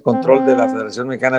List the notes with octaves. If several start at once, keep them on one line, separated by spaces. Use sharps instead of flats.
C4
E3
C4